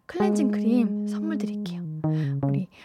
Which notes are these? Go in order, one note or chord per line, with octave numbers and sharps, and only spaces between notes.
G#3
F3
D#3
D#3
C#3
C#3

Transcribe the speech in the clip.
클렌징 크림 선물 드릴게요. 우리